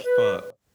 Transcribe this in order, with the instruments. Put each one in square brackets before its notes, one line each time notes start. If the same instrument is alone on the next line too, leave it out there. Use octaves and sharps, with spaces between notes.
[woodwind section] B4